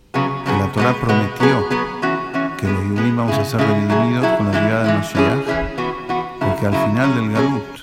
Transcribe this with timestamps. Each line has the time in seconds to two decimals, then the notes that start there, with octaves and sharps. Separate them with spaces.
0.14 C#3 F#3 B3 G#4
0.46 C#3 F#3 B3 G#4
0.77 B2 G#3 B3
1.09 B2 G#3 B3
1.40 F#3 B3 G#4
1.70 F#3 B3 G#4
2.02 E3 C#4 F#4
2.34 E3 C#4 F#4
2.65 G#3 B3 G#4
2.96 G#3 B3 G#4
3.28 C#3 G#3 E4 G#4
3.59 C#3 G#3 E4 G#4
3.89 F#3 E4 G#4
4.22 F#3 E4 G#4
4.53 E3 G#3 E4
4.84 E3 G#3 E4
5.15 E3 C#4 E4 G#4
5.47 E3 C#4 E4 G#4
5.78 E3 B3 F#4
6.09 E3 B3 F#4
6.41 C#3 F#3 E4 G#4
6.72 C#3 F#3 E4 G#4
7.03 F#3 C#4 G#4
7.35 F#3 C#4 G#4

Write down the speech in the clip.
que la Torah prometió que los Yudí vamos a ser redimidos con la llegada del Mashiach, porque al final del Galut,